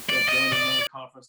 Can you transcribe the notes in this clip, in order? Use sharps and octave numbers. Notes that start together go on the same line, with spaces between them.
D5
D#5
D5